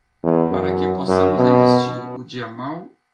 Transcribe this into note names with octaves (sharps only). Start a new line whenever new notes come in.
E2
F#2
F#2
B2